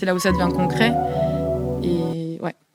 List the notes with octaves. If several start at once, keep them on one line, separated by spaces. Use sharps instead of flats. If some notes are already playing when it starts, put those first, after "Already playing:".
C#6
C6
D#2 C#3 F#3 B3 D4 B5
G#5
F#5
F5
F#5
E5
B2 F#3 B3 D4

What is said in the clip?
là où ça devient concret. Et ouais,